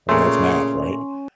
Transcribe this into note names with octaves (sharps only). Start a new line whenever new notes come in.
A#2 C#3 A3 C#4 C6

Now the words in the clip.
I mean, that's math, right?